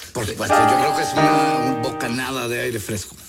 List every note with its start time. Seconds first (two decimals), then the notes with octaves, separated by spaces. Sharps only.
0.49 D4 G4 G#4 D#5 F5 A5
1.17 D#3 D4 D#4 G4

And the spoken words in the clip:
Por supuesto, yo creo que es una un bocanada de aire fresco.